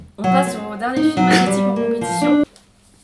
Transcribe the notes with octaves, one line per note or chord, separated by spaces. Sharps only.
F#3
C4
D#4
F#3
G3
A#3
F3
D4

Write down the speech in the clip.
on passe au dernier film asiatique en compétition.